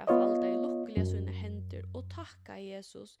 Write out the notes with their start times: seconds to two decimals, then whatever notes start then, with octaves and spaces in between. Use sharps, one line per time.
0.07 B3 F4 C#5 D#5
0.97 F#2